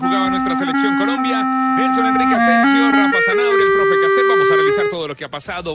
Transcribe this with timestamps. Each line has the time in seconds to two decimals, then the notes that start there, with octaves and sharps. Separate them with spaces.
0.01 C4
0.60 C#4
0.66 C4
0.73 C#4
1.17 C4
2.35 A#3
2.64 C#4
2.93 C#4
3.12 A#4
3.33 G#4
3.51 G4
4.69 G#4